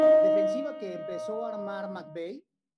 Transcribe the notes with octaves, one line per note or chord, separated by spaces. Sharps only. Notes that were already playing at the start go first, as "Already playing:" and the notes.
Already playing: D#4